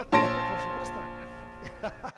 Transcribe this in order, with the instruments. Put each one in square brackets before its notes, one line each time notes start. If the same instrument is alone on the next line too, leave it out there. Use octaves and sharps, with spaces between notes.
[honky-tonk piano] A#1 C#5 A5 C6 A#6 D7